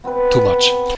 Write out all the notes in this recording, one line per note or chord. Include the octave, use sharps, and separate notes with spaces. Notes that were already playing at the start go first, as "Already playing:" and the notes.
B3 C4 G4 B4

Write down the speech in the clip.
too much.